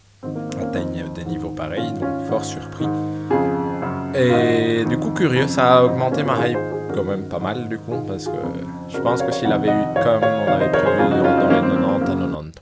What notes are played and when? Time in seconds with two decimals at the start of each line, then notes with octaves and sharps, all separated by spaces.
0.23 G#2 D#3 C4
0.35 A#3
0.49 C4
0.61 A#3 C#4
0.74 F2 D#3 C4 D#4
1.25 G#2 D#3
1.76 G#2 C#4 F4
1.81 D#3
2.02 C#4 F4
2.29 G#2 D#3
2.80 G#2 D#3
3.30 F2 C#3 F4 G#4
3.82 F#2 C#3
4.29 F4
4.32 G#2 D#3 D#4 F#4
4.84 F2 D#3
5.36 F2 C#3
5.86 G#2 D#3 C4 D#4
5.99 C4
6.12 A#3 C#4
6.25 C#4 F4
6.33 A#4
6.37 G#2 D#3 F4 G#4
6.54 G#4 C5
6.72 G#4 C5
6.89 F#2 D#3 F#4 A#4
7.40 G#2 D#3
7.91 G#2 D#3 F4 G#4
8.26 F4 G#4
8.43 F2 C#3
8.93 F2 C#3 F#4 A#4
9.06 F#4 A#4
9.19 C#5 F5
9.32 C#5 F5
9.45 F2 C3 D#3 F#5
9.67 D#5 F#5
9.96 G#2 D#3 C#5 F5
10.21 C#5 F5
10.47 F2 C3 D#3 C#5 F5
10.60 C5 D#5
10.73 A#4 C#5
10.85 G#4 C5
10.98 F2 F4 G#4
11.03 C#3
11.11 D#4 F#4
11.24 C#4 F4
11.37 C4 D#4
11.50 D#3 A#3 C#4
11.54 F2
11.62 C4
11.76 C4
11.88 C4
12.01 F#2 C#3 A#3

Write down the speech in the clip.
atteigne des niveaux pareils, donc fort surpris. Et du coup, curieux, ça a augmenté ma hype quand même pas mal, du coup, parce que je pense que s'il avait eu, comme on avait prévu dans, les 90 à 93,